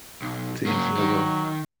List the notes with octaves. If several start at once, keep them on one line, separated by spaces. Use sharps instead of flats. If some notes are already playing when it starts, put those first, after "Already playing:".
B1
C#3 F#3 A#3
D#3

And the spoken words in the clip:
Sí, sí, a huevo.